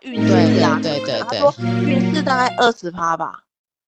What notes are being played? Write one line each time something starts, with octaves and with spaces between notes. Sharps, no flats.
A2 A3 C4 D#4 A#4
C5
A#2 F#3 A#3 F5
F5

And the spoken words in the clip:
运势啊，对对对，他说运势大概二十趴吧，